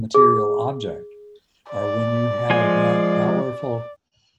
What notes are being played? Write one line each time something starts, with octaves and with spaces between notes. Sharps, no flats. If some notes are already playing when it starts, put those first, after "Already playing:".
G#4
D5
F3 G#3 G#5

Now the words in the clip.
material object or when you have that powerful